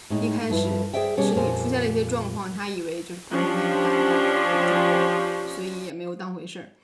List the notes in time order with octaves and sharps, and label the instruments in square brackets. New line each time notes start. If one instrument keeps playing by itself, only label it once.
[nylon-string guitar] A2 G#3 D#4
G2 F3 E4 B4
G#4 C5 D5 E5 G5
B2 G3 C#4 G4 G#4 C#5
F2 A#2 G4 A#4 C5 G#5
[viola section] F3 C#4 D4 G4